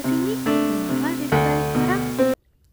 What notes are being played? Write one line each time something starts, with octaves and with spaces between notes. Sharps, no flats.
C3
A3 D4
C3
D2
B2
C4